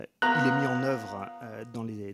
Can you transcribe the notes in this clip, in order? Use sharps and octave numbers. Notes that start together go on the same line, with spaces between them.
B3 F4 A#4 C#5 A#5 F#6